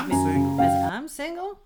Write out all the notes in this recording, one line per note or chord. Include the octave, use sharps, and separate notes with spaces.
F#2 G#5 A#5
C#3
F#2 F5 G5